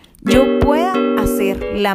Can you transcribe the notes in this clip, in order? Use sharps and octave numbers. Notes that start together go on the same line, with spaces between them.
B3 D4 G4 A#4 C#5
B3 D4 G4 A#4 C#5
G#4 B4 D5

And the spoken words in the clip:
yo pueda hacer la